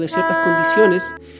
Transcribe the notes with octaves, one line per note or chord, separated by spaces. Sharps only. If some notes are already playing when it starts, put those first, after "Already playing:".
E4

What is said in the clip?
de ciertas condiciones